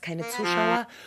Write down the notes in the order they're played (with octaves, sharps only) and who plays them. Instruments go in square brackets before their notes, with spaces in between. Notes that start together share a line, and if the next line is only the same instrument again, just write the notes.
[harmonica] A#3
B3
[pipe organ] F3 [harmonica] C4